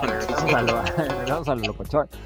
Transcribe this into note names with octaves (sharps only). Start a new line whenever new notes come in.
F#3
F3
F#3
F3
F#3
F3
F#3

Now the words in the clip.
regresamos, a lo, regresamos a lo locochón.